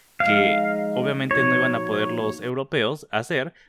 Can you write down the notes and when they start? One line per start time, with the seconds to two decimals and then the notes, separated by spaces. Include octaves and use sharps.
0.20 F3 G#3 D#4 G#4 D#5 F5
1.31 A#2 F3 A#3 D#4 F#4 C#5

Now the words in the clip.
que obviamente no iban a poder los europeos hacer